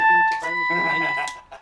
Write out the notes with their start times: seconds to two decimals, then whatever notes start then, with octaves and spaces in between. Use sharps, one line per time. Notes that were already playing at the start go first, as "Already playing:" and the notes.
Already playing: A5
0.44 B5